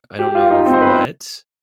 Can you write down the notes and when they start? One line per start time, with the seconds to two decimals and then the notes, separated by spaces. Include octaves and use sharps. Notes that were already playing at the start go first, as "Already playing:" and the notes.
0.19 G4
0.35 F4
0.50 D#4
0.66 C4
0.73 C5
0.82 B4